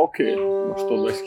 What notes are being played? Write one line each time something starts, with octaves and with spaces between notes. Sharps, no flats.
G3 G4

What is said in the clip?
ok, imaš to 20